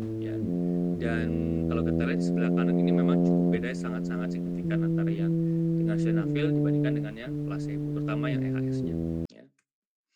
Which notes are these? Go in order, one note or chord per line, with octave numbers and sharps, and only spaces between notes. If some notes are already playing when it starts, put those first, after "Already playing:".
Already playing: A2
F2
E2
F2
F2
E3
E3
D3
D3
C3
E2